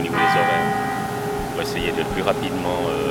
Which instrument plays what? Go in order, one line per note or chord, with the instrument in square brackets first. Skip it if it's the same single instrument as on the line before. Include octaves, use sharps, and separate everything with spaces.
[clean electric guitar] G#3 B3 G4